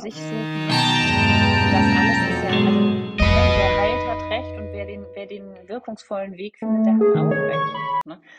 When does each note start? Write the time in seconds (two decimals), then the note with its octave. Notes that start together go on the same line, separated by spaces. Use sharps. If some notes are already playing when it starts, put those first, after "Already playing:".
0.13 D#3
0.70 B1 B2 G5 A5 A#5
0.99 E2 G2 G#3
1.59 A#2 C#4
2.18 F2 F#3 A4
2.49 G#2 B2 G#3
3.20 F1 F2 B4 D#5
3.55 F2 D#4
6.62 A3
7.01 G#4
7.15 D#3
7.31 C#5
7.53 C#6
7.75 B5